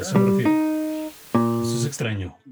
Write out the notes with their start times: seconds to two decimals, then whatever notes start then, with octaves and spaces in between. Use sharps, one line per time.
0.16 G3
0.45 D#4
1.35 A#2